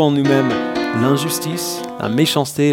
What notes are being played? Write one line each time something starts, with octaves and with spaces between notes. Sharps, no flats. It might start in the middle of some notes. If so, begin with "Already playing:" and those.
F3 D#4 F#4
F3 B3 D#4
B3 D4 F4
B3
F3
F3
B3
B3